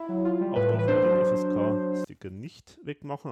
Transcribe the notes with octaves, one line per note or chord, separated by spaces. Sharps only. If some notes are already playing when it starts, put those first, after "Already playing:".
Already playing: E4
F#3
F4
G3
A2 B4
E3
B4
D4 C5
F#3